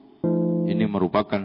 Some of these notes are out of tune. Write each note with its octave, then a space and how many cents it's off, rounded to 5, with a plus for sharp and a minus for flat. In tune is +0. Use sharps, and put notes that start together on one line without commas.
F3 -30 A3 +0 D#4 +0